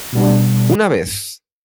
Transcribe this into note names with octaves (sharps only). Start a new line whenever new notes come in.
B2 G3 B3 D4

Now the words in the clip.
Una vez,